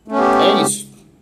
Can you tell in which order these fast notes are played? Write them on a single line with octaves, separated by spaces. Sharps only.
A3 C#4 B3 G4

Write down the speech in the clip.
é isso.